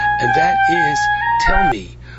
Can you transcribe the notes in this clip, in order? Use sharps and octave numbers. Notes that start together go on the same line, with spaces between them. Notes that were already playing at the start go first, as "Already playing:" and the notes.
Already playing: G#5
G5
G#5
A#5
F5
G5